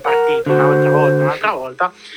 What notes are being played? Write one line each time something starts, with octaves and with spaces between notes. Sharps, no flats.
A#4 F#5 A#5
D3 F#4 C5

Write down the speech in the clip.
partito, un'altra volta, un'altra volta.